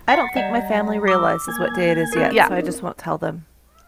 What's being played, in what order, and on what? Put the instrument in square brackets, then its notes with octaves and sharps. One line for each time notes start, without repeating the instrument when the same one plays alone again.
[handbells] F#5 C#7 [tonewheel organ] A#5 C6 A6
[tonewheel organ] G3 A#5 [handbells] D5 D#5 F#5
[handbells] D6 E6
[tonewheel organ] A#3 G#5 G#6
[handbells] C4 A#4
[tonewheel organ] D4 D#4